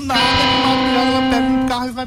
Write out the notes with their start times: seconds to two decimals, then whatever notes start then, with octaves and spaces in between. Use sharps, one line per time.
0.15 C4 B4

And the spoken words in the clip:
nada, de madrugada, ela pega um carro e vai